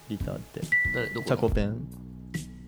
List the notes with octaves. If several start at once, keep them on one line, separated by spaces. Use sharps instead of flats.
B6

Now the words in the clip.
ギターって。誰？どこチャコペン？